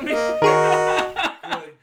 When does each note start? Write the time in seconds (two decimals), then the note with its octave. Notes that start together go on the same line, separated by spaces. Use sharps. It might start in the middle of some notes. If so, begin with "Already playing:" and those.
0.11 A#3 D#5
0.42 D#3 F#4 G#4 A#4 C#6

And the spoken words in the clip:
mean. Good